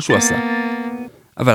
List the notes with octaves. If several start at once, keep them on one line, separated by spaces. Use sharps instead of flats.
A#3 B3 A6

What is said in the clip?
שהוא עשה. אבל